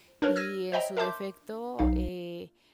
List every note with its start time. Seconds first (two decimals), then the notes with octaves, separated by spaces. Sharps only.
0.22 D4 A#4 B4 C#5
0.36 E6 F6 G#6 A#6 D#7
0.72 C5 C#5 D#5 E5 G5 A#5
0.97 A#4 E5 A5 C6 D6 G6
1.79 B1 D#4 F5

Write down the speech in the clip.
y en su defecto, eh,